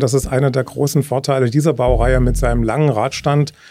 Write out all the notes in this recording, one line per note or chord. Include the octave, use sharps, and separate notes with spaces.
C#3
F1 D#3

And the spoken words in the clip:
Das ist einer der großen Vorteile dieser Baureihe mit seinem langen Radstand